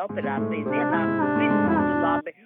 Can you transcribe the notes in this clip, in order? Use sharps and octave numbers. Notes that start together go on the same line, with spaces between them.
G#2 G#3
G#2 G#3
A2 A3
C3 C4 D4
C3 C4
G#2 G#3 E4
G#2 G#3
C3 C4 D4
A2 A3
G#2 G#3
F2 F3 E4
B2 D4
B2